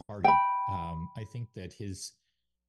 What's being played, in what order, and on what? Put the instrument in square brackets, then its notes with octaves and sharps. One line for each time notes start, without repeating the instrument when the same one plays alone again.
[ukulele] G5 B5